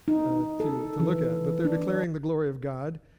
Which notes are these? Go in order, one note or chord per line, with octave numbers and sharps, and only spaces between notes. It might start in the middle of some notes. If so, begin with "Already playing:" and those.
D#4
A4
E3
D4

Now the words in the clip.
uh, to, to look at, but they're declaring the glory of God.